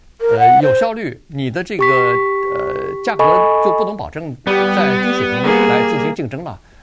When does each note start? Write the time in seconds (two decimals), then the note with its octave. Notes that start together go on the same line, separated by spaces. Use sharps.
0.21 A#4
0.40 F#5
0.62 C5
1.79 G4 C#6 B6
3.19 A4 D#5 G#5 B5 C#6
4.47 G3 B3 G4
5.43 A#3 G#4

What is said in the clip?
呃有效率，你的这个呃价格就不能保证在低水平来进行竞争了。